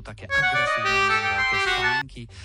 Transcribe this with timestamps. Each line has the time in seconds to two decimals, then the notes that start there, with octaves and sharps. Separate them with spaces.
0.31 C#5
0.42 F#5
0.54 D5
0.67 D#5
0.84 G4
1.09 A4
1.23 G5
1.38 C6
1.53 G4
1.66 F#4
1.84 A5